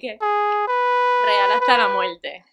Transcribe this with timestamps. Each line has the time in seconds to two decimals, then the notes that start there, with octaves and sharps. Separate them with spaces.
0.22 G#4
0.67 B4
1.61 B4